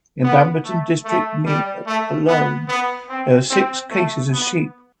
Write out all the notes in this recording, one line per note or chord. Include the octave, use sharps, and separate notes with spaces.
B3
A3
A3
G3
A3
B3
B3
C4
C4
A3
B3